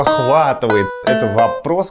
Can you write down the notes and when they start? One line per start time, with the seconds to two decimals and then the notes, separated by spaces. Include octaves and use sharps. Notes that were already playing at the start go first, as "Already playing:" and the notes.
0.07 D#4
0.70 B4
1.07 A3
1.38 C5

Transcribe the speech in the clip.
охватывает. Это вопрос,